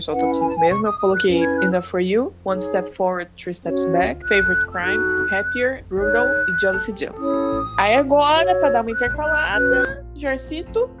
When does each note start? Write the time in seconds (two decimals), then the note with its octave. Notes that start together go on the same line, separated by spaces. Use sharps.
0.09 C#4 E4 B4 F#5
0.39 G#5
0.46 A5
0.55 G#5
0.68 C#6
0.83 D#6
0.97 D#6
1.12 F#6
1.26 C#4 E4 B4
1.41 G#6
1.56 F#6
1.71 E6
2.44 D#4 G#4 C#5
3.62 C#4 F#4 C#5
4.21 F#6
4.70 E6
4.80 D#4 F#4 A4 F#6
5.98 D#4 A4 C#5 F#6
7.15 C#4 E4 A4 C#5 D#6
8.33 F#4 C#5 E6
8.87 E6
8.92 F#6
9.22 F#6
9.51 C#4 F#4 B4 F#6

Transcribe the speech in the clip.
só o top 5 mesmo, eu coloquei Enough For You, One Step Forward, Three Steps Back, Favorite Crime, Happier, Brutal e Jealousy Jealousy. Aí agora, para dar uma intercalada, Jarcito.